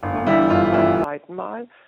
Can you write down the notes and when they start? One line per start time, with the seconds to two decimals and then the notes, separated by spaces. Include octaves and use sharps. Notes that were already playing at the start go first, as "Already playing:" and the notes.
0.03 G1
0.27 G2 E3 G3 E4
0.50 G1 F4
0.74 G2 E3 G3 E4